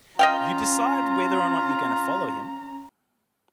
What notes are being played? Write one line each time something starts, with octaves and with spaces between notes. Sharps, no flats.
C#4 F4 D#5 F5 G5 A#5